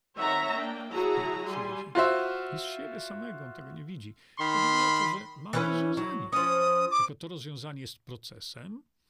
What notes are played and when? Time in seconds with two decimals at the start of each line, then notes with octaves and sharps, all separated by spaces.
0.17 D#3 C4 C#5 E5 F#5 A#5
0.54 A#3 D4 G5
0.93 F#3 E4 F#4 G#4 A5 A#5
1.46 G3 G#5 C6
1.95 F4 F#4 C5 E5
4.39 D#3 B5 C6
5.53 E3 C#4 B4
5.97 F#3
6.32 F3 C#4 D#6
6.91 D6